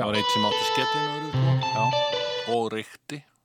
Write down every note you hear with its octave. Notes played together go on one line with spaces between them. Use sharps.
B4
A4
C3
A5
D5
B4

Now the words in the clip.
það var eitt sem átti skellinu öru sko. Já, og reykti